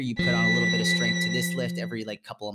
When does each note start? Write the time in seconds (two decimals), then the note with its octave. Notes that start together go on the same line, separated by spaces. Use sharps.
0.19 F3 B6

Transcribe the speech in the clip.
You put on a little bit of strength to this lift every like couple of